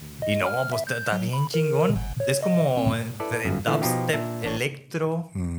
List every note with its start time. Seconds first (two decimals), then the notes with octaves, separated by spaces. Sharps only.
0.22 D#5
0.46 F6
0.72 E5
0.87 G6
1.13 F#3
1.33 B5
1.54 A#4
1.96 G1
2.20 C#5
2.43 D#5
2.77 C4
3.20 E4 A4 B4 D5
3.45 G1 F#2
3.67 A#2 D3 E3 A3
3.82 B2 F3 D#4 F4 G4
4.13 A#2 D4 E5
4.44 A1 D4 C#5